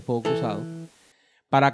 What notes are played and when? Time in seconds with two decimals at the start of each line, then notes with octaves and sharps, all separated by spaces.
0.25 E3 A4